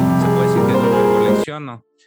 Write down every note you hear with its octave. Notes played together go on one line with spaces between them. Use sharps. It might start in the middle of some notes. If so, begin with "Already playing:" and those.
Already playing: F2 C3 G3 G4
G#4
A#2 G3 A#4
C5
A#4
G#4
A#4
G#3 C5